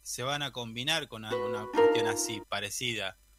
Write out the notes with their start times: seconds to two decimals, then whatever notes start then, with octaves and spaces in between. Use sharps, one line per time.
1.31 F#4 B4
1.73 D4 D#4 F4 A#4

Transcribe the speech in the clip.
se van a combinar con una- una cuestión así, parecida.